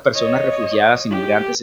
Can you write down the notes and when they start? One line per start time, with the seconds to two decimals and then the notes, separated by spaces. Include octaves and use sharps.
0.15 C#5 D#5
1.11 G4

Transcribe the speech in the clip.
personas refugiadas y migrantes